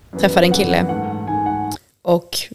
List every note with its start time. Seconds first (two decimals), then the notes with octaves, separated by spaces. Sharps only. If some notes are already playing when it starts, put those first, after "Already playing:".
0.13 F#2 E3 B3
0.51 F#2 E3 B3 F#5
0.70 F#5
0.89 G#2 D#3 A3 F#5
1.27 G#2 D#3 A3 G#5
1.46 F#5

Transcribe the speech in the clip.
Träffade en kille och